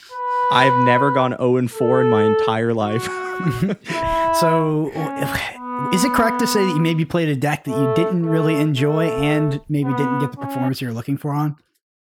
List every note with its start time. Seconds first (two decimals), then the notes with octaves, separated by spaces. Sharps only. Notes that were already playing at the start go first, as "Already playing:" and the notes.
0.12 B4
1.73 A4
2.81 F#4
3.90 E4
4.97 C#4
5.52 B3
7.68 A3
8.22 A3
8.75 A3
9.84 B3
10.38 C#4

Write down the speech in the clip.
I've never gone 0 and 4 in my entire life. So, is it correct to say that you maybe played a deck that you didn't really enjoy and maybe didn't get the performance you were looking for on?